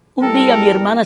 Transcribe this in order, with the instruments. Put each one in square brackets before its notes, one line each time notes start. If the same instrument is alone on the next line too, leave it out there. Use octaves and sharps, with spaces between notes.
[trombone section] E2 E3 G3 [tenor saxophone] A4 [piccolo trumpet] A#4 [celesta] G5